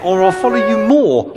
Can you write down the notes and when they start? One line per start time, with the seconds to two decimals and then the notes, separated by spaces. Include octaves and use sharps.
0.11 F#4
0.50 C#5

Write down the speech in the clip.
or I'll follow you more